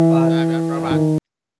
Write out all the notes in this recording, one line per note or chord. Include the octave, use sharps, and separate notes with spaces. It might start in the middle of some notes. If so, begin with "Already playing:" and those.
Already playing: E3
D#3